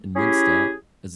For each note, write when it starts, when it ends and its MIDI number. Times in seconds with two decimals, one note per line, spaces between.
0.16 0.72 61
0.16 0.72 64
0.16 0.72 67
0.16 0.72 68